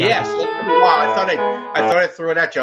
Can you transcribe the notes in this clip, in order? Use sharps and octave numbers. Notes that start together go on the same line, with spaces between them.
A2 G#4
A4
E3 A3
B4
A2
G#3 B3
A2